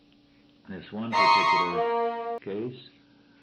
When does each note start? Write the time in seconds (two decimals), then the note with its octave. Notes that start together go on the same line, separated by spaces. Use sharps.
1.13 E5 A#5 C6 C#6 D#6 C7
1.72 A#3